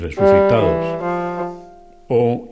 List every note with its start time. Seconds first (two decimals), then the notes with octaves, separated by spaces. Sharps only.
0.19 G3
0.61 E3
1.03 F3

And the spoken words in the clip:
resucitados. Oh